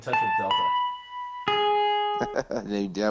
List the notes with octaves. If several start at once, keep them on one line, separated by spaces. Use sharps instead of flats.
A5
B5
G#4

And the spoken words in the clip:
touch with Delta. yeah,